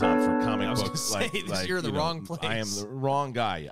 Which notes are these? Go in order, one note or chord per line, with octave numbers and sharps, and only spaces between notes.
B3 D4 A4 B4 C#5 A5
C#6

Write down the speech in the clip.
on for comic I books. say, like, like, you're the you know, wrong place. I am the wrong guy.